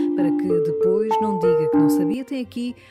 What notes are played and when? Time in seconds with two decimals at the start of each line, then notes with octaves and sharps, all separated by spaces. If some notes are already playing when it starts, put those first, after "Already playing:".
Already playing: D4 F4
0.18 D4
0.50 A4
0.81 A4
1.11 A5
1.43 A#4
1.73 D4